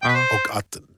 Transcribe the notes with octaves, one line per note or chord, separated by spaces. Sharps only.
G5
B4
C5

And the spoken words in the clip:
Ja. Och att